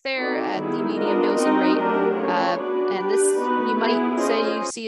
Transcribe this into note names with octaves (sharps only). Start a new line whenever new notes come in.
C4 D#4 F#4 A4 D5
D#3 G3 B3 E4 G#4
B3 D4 F4 A#4 D#5
C4 D#4 F#4 A#4 D#5
F#3 A3 D4 G4 A#4
A3 C#4 F4 G#4 C#5
B3 D4 F#4 B4 D5
D4 G4 B4 D5
B3 D#4 F#4 B4
B3 E4 G#4
C#4 F4 G#4 C5 D#5